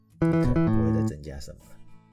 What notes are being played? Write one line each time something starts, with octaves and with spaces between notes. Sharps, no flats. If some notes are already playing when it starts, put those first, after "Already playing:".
E3
E3
B2
E3
A2